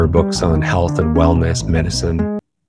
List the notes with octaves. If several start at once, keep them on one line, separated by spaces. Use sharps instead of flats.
F#1
G3
A1
D#3
E1
D3
A#3
C#4
B2
G#1
B1
G#3